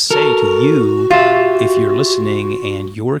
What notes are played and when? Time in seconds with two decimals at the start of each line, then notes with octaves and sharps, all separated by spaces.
0.11 F#4 A4 A#4
1.11 F4 G4 E5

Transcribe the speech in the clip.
say to you, if you're listening and you're